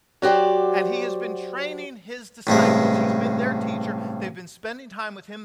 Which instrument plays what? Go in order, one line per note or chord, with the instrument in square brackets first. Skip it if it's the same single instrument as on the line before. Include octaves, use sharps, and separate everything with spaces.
[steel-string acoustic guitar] F#3 F#4 G4 C5 D5
[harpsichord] A1 G2 C3 G#3